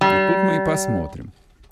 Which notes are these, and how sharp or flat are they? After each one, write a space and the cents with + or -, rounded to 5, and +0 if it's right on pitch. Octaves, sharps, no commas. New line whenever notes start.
G3 -30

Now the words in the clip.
Вот тут мы и посмотрим.